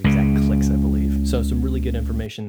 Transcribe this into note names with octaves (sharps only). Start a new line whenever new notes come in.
C#2 C#3